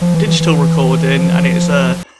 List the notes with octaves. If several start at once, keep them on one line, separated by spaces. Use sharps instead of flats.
F3
E3
E3
E3
F3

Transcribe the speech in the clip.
digital recording, and it's a